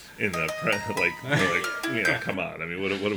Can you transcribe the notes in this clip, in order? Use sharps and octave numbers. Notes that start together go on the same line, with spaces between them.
D#5
D#5
A#5
B5
D5
F6
E4
G6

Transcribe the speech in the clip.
in the pre- like like you know come on I mean what are- what are